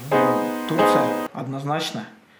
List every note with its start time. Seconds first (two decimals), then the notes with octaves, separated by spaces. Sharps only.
0.11 B3 D#4 G#4 C5
0.78 B3 D#4 G#4 C5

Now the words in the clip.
ну, Турция однозначно.